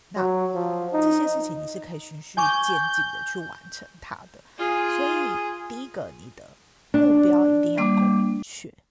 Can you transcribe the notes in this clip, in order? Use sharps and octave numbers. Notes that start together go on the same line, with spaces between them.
F#3
F3
D#4
G#5 C#6 D6 G6
F4 G#4
D4
G3 A#3 D6